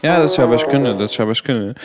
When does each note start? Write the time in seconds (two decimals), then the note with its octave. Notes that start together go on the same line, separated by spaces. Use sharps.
0.09 E3
0.23 F#3
0.37 E3
0.52 D#3
0.67 C#3
0.81 B2